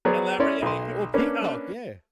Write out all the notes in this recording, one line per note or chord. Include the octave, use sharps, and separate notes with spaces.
F#3 B3 G#4 C5 D5
C#4 E4 C#5 D5 C6
B1 C6
A#3 C#4 D4 B4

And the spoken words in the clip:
And Labra, yeah, it could Or be Peacock, yeah.